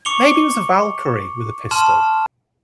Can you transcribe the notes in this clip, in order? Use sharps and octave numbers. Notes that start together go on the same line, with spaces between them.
C#6 D6 C#7 F7 G7
A5 C6 F6 E7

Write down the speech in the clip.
Maybe it was a Valkyrie with a pistol.